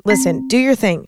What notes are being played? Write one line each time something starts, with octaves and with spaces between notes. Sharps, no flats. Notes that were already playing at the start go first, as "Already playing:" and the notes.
C4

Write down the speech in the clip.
Listen, do your thing.